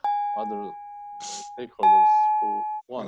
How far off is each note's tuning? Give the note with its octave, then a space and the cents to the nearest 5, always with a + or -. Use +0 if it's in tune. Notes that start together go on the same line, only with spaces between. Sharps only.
G#5 -15
G#5 +45